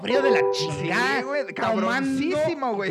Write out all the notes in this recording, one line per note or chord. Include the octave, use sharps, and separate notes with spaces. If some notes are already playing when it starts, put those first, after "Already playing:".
G4 B4